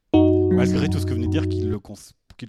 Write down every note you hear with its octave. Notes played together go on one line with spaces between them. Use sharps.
F#2 D#4 F#4
F#3
F#2
F#2